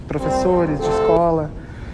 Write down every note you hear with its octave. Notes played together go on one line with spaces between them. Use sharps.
A#2 G3 C4
A#2 G3 C4
D2 C3 F3 C4 A4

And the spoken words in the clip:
professores de escola